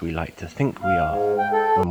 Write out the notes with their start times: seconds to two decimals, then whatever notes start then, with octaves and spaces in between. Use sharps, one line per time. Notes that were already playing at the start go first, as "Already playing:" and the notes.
0.83 F5
1.07 G#2
1.38 G5
1.53 A4